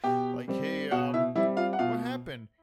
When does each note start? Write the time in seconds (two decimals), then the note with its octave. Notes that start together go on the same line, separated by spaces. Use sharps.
0.04 B2 G4 G5
0.48 G3 C4
0.91 B2 F#4 F#5
1.13 E4 E5
1.35 G3 C4 E4 E5
1.57 F4 F5
1.73 F#5
1.79 B2 F4 F5